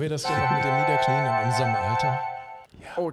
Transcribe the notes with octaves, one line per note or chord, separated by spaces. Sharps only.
C5 E5 F#5 G5 A5 C#7